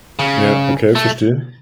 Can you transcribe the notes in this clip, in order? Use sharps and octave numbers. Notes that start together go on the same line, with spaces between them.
C#3
A3